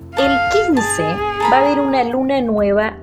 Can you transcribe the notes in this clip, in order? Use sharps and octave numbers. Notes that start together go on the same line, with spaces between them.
A4 F5 D#6
G#4 A5
A4 A#4 B5